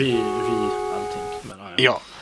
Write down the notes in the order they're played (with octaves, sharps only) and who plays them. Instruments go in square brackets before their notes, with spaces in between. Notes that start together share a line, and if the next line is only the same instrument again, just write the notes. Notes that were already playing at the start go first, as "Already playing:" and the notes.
[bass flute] F#4 [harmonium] G#4 F#5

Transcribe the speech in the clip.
re, re allting. Men, ja, ja.